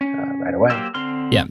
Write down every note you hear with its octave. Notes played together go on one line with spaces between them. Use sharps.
C#4
F#3 A#3 G4 C5 E6
D3 C4 C6 F6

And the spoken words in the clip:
uh, right away. Yeah.